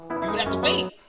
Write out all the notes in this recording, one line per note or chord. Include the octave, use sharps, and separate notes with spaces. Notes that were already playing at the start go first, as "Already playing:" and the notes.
Already playing: E3
B3 E4
E4
G#3 D#4
F#2 C#4
F#3 B3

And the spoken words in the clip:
you would have to wait.